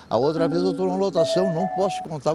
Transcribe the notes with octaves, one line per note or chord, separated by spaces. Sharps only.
B4
C#4
B4
G#4
E5
D#5
F#5